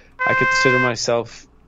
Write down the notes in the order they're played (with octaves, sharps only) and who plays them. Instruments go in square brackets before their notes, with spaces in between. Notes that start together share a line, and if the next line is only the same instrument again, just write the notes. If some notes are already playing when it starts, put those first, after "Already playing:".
[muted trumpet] C5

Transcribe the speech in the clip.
I consider myself